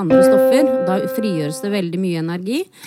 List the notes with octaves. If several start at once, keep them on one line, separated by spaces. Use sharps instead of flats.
C4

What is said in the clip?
andre stoffer. Da frigjøres det veldig mye energi